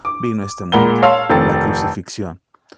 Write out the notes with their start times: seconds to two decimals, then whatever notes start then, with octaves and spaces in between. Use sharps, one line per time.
0.05 D6
0.72 A#2 G#3 A#4 F#5 B5 G7
1.02 C#5 F5 A5 C6 E6
1.30 F1 D#3 C4 A4 A5 A6